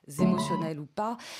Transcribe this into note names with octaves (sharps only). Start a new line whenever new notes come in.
D3 F#3 A3 C6
B5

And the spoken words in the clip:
émotionnels ou pas.